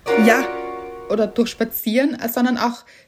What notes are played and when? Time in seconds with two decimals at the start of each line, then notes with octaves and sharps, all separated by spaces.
0.06 C#4 F4 F#4 A#4 C#5 D5